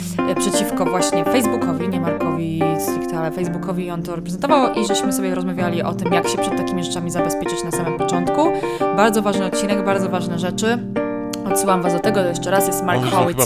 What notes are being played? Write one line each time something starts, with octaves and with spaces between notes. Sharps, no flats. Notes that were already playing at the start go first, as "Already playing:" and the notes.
Already playing: G2 F3
C4 F4
C4 F4
A#3 D4
C4
F4 A#4
D4 G4
D4 G4
G2 G3 D4 G4
C4 F4
C4
A#3
C4
A#3 D4
C4 F4
D4 G4
C4 F4
D2 D3 F3
C4 F4
D4 G4
F4 A#4
D4 G4
C4
C2 A#2 G3
A#4
D4 G4
F4 A#4
D4 G4
C4 F4
D4 G4
F4 A#4
D2 C3 F3 F4 A#4
F4 A#4
D4 G4
C4 F4
D4 G4
D4 G4
F4 A#4
D4 G4
A#3 D4
A#3 D4
A#3 D4
C2 A#2 G3
A#3 D4
D4 G4
F4 A#4
D4 G4
C2 C3 F3 D4 G4
D4 G4
F4
D4 G4